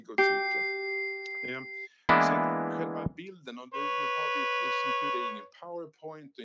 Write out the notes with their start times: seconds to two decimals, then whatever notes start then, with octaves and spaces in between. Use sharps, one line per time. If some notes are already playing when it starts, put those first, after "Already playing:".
0.18 G4 C7
2.09 E3 G#3 A#3 B3 D4 E4
3.74 B4 C#5